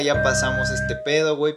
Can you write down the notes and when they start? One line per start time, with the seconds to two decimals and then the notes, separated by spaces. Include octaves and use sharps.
0.14 C2 G#2 D#5 G6